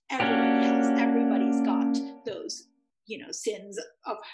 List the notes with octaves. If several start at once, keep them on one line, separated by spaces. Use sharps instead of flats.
A#3 C#4 D4 F#4 G4